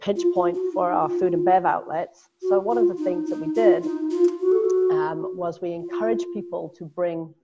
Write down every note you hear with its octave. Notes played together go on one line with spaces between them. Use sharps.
F4
F4
F#4
D#4
F4
F#4
F4
D#4
D#4
F4
D#4
F4
F#4
A4
F#4
F4